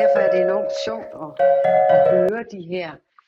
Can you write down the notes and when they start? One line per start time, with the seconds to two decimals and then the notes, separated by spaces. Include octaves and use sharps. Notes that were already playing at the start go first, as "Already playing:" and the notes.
Already playing: C#5 F5
0.16 B4 D#5
1.39 C#5 F5
1.64 D#5 F#5
1.89 C#5 F5
2.06 B4 D#5